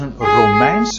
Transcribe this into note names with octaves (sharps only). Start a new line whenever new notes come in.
G#4